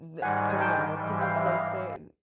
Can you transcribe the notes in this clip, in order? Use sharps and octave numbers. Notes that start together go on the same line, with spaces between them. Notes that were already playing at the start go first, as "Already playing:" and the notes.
G#2 D#3 G3 F#5 G#5
G#5
G5 A5
G#2 E3 G3
F5 G5
E5
D#5 F5